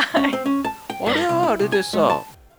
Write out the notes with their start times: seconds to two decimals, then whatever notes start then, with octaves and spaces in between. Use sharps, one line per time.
0.17 C#4
0.33 C4
0.46 C#4
0.65 A5
0.90 G5
1.06 G2
1.29 C2
1.43 E4
1.59 C2
1.72 G#5
1.93 G#3
2.10 A5